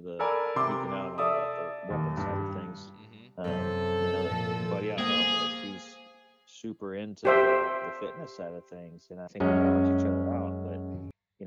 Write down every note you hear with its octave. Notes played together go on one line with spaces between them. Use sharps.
A4 A#4 D5 G#5 B5
C3 C6 D6
A4 D5 E5 D#6
D#2
G2
F#2 C3 A4
A#2 F3
A#3 G#4 C5 G5
G4 C5 E5
F#2 G#3 C#4